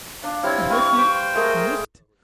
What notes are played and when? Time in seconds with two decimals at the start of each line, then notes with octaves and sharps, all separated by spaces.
0.24 D4 F5
0.43 G3 C4 E4 C#5 F5
0.70 B4 F5 C#6
0.98 C5 G5
1.35 G#3 A3 G#4 A#4